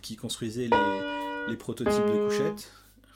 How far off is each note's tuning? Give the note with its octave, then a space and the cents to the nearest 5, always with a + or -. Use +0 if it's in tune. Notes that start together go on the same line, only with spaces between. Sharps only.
D4 -15 B4 -45
G#3 +0 G#4 +0